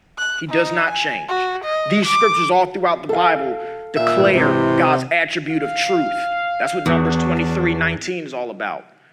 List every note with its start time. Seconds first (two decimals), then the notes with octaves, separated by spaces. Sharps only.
0.18 F#6
0.50 D#4
0.90 G#5
1.29 F#4
1.64 D#5
2.05 D6
3.09 A4 F5
3.97 A#2 E5
4.17 G#2 E3
4.33 C3
5.49 F5
6.86 E2 C#4 D4 F#4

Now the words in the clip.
He does not change. These scriptures all throughout the Bible declare God's attribute of truth. That's what Numbers 23 19 is all about.